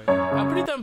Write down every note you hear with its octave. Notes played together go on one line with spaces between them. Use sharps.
F#2 C#5
C#3